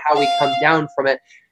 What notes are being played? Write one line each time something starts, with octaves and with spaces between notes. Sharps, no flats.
F5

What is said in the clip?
how we come down from it.